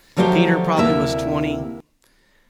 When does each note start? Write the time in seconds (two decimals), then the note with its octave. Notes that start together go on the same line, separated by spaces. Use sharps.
0.17 D3 F3 F#3 A3 G4 C5
0.76 D2 C3 A#3 E4 E5